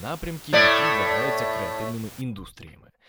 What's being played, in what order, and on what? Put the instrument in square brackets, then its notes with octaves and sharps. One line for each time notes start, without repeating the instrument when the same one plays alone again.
[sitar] A2 A3 D5